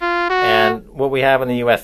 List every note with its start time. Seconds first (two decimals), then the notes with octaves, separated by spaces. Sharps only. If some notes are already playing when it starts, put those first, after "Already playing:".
Already playing: F4
0.30 F#4